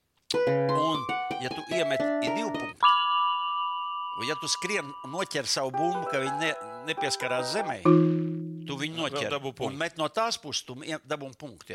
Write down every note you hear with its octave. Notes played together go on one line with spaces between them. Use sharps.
B4
C#3
C6
D6
F#5
G5
G#5
E5
D4
A#4
D#5
B5 D6 F7 F#7
G4
B4
E5
G#5
E5
G4
B4
D#4
G4
E3 D#4 F4